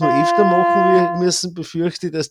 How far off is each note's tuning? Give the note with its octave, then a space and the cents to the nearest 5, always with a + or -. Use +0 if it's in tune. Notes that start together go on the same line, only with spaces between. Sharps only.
F4 -20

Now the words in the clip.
nur öfter machen müssen, befürchte, ich, dass